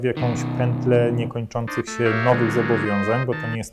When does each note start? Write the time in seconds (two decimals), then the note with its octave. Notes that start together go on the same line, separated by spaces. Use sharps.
0.17 B2 D#3
1.67 D4 D#4 C5
1.87 A3
2.05 G4 A#4 C#5 E5 F5
2.31 D3 F#3 G#3 A#3
2.86 C5 D#5
3.32 D#3 A5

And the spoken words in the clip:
w jakąś pętlę niekończących się nowych zobowiązań, bo to nie jest